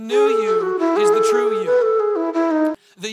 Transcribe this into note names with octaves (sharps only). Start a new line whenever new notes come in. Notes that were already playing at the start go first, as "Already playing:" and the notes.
G#4
A4
A4
F#4
E4
G#4
A4
G#4
A4
B4
A4
G#4
E4
E4
D#4